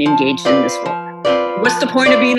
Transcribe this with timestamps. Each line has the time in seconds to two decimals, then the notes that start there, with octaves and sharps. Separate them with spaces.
0.06 F3
0.45 C4 F4 B4 D5
0.86 F3
1.25 C4 F4 B4 D5
1.65 F3
2.06 C4 F4 B4 D5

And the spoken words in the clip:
engaged in this work. What's the point of being